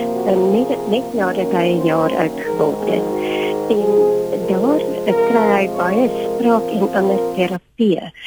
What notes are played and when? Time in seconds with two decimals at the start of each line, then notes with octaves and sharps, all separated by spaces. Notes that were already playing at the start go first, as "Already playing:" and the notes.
Already playing: C3 F3 A#3
0.12 F#4
0.44 G#4
1.10 F#2 D#3 A#3 C#4 A#4
1.77 C5
2.43 G#2 D#3 G#3 A#4
2.76 G#4
3.09 F#4
3.74 C3 F3 G#3 G#4
4.41 A#4
5.07 C3 F3 G#3 A#4
5.73 C#5
6.06 A#4
6.39 A#2 F3 C4
7.05 A#4